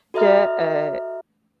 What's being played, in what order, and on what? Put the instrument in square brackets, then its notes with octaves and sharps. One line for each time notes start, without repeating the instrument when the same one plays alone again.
[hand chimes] F#4 A4 D#5 E5 A#5 F6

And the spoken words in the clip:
que euh,